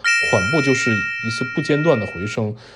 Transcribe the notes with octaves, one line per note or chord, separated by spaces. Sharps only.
F6 A#6 D7 E7